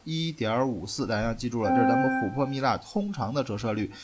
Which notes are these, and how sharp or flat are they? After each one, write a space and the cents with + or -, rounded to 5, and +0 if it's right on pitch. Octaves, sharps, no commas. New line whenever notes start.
C4 +0 G5 +0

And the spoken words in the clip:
1.54，大家要记住了，这是咱们琥珀蜜蜡通常的折射率。